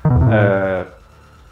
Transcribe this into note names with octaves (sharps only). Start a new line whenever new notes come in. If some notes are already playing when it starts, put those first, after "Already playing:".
D#3
B2
E2
C3
A2